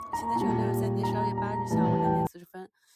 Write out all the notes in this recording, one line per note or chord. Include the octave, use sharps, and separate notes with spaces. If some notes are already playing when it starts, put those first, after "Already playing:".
Already playing: C#6
A#5
A#2 A5
G3
A#5
A#5
A2 E3 G3 A5
A5
G5